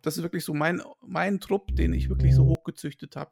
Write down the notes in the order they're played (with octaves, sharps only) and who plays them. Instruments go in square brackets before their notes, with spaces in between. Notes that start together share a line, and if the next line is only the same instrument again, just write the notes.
[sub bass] C2
C3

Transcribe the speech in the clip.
Das ist wirklich so mein, mein Trupp, den ich wirklich so hochgezüchtet habe.